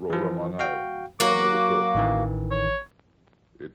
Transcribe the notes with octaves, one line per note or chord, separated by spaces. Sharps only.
E3 F3
F#4 F5 G5
F#3 A#3 F#4 D6
A1 D#3 E3
C#5